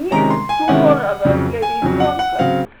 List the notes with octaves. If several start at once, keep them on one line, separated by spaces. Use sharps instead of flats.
C3 D#3 G#3 C#4 A#5
C6
G#5
C3 D#3 G#3 C#4 F#5
F2 C#3 F#3
G#5
F2 C#3 F#3
F#5
F#5
C#3 F#3 C4 F5